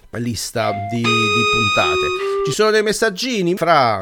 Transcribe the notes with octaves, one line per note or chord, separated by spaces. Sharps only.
F5
G#4 D#6
F#4
G4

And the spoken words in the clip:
lista di, di puntate. Ci sono dei messaggini fra...